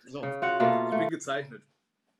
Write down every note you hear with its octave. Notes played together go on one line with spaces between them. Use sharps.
C#3
F4 F#4 F#5
B2 A3 A#3 F4
A3